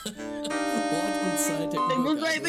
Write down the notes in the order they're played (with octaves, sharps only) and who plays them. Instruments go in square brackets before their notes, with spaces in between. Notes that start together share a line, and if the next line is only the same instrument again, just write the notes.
[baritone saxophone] A2 [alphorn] D4
[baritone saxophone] D#4 [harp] G4 F5
[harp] C#7
[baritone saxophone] B3 [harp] C6 D#6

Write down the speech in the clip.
Ort und Zeit der Ich muss Übergabe.